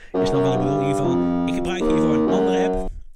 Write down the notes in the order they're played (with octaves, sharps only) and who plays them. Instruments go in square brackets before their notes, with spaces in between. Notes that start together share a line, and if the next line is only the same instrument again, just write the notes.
[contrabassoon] F#2
F#2
G2
F2
D#2
F#2